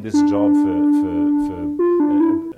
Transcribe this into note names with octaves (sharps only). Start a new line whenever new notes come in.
D4
F4
D4
E4